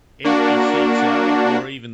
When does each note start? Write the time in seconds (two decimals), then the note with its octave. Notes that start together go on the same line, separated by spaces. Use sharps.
0.24 A#3 D4 F#4